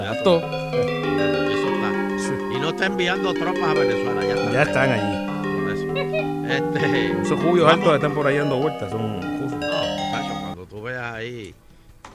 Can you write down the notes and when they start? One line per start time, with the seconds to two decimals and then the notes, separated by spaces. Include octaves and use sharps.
0.12 C4 D5
0.32 C5
0.43 D#3
0.52 C5
0.73 B3 B4
0.88 G#4
1.03 D4 G4
1.18 D5
1.34 D4 C5
1.46 G4
1.54 G#4
1.64 G3 F4
1.75 G4
1.94 D4 F4
2.10 G4
2.24 G3 F4
2.40 G4
2.55 C4 F4
2.86 F3
3.15 D4 G4
3.36 F4
3.46 G3
3.56 G4
3.76 D4 B4
3.91 G4
4.07 D#3
4.21 B4
4.37 D4 C5
4.52 C5
4.67 G3 D5
4.78 F5
4.82 D#5
4.98 D4 D5
5.13 C5
5.28 D#3 G#4
5.44 G4
5.58 B3
5.89 D#3
6.19 D4
6.50 F3
6.79 D4 G4
6.95 F4
7.10 G3
7.25 G#4
7.40 B3 G4
7.60 B4
7.71 D#3
7.81 G#4
8.01 C4 G4
8.21 D5
8.31 F3
8.41 D#5
8.62 C4
8.92 D#3
9.22 D4
9.52 D#3
9.62 D5
9.72 D#5
9.83 G3 F5
9.98 G5
10.13 C4 F5
10.28 G5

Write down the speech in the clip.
Exacto. Por eso, y eso está. Y no está enviando tropas a Venezuela, ya están Ya están allí. Por eso. Este, Esos jubios vamos- altos están por ahí dando vueltas, son rusos. No, muchachos, cuando tú veas ahí